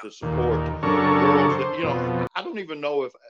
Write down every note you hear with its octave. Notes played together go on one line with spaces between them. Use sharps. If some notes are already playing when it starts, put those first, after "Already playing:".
D#2 A#2
F#2 C#3 D4 A4 A#4 C#6
C5
F2 B2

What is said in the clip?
to support girls that you know I don't even know if